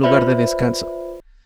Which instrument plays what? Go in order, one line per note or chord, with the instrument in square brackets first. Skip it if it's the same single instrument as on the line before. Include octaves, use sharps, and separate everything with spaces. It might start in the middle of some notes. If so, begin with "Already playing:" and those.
[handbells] F4 B4 C5 D5 E5 B5